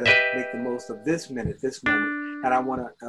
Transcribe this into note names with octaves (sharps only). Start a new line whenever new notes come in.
G4 B4 D#5 E5
D4